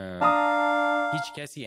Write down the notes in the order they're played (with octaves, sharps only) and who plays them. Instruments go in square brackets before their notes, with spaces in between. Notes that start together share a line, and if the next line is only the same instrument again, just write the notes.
[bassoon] D4 [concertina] F5 [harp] A5 A#5 D#6